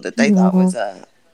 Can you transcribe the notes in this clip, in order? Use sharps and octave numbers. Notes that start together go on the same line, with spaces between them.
A#3
G#3
F#3
F#3